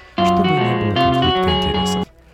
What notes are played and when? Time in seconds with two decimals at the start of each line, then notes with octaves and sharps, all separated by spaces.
0.18 F#2 F4
0.44 F#4
0.57 F3 G#3
0.96 C3 F4
1.12 F4
1.22 F#4
1.35 F#3
1.48 G#4
1.74 F#2 G#4